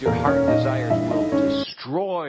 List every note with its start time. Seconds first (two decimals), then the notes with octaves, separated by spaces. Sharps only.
0.06 E2 B2 A#3 A#4
0.27 C#4 C#5
0.48 A#2 D#4 D#5
0.90 G2 E3 E4 E5
1.11 D#4 D#5
1.32 G#2 D#3 C#4 C#5